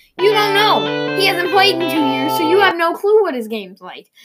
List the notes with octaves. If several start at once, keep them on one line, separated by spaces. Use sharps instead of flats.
D3 B4
G4
A4
B4
A4
B4
C5
C5
C3 B4
E4
C3 A4
B2